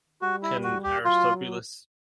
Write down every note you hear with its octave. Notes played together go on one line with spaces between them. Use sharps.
G3 F#4
E4
F#4
G4
F#3 F4